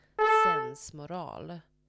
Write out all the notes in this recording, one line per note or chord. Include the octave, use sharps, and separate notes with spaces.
A4